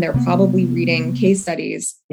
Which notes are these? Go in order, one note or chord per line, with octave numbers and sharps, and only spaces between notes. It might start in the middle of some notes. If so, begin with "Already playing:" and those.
C3 A#3 B3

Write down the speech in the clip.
they're probably reading case studies